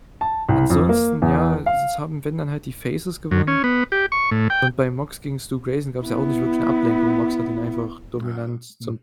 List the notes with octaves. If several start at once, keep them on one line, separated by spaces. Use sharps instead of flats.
A5
C2
F2
A#3
E2
F5
F#2
C#4
B3
G4
C#6
A2
G5
B3 E4